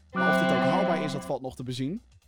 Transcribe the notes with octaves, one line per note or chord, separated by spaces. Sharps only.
F#3 C4 E4 D6 F#6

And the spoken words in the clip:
Maar of dit ook haalbaar is, dat valt nog te bezien.